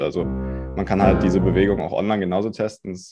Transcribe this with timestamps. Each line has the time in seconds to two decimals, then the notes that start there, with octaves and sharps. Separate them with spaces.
0.18 C2
0.99 C2 F#2 C3 F3 G#3 C4
1.35 A#1 A#2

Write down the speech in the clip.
Also man kann halt diese Bewegung auch online genauso testen.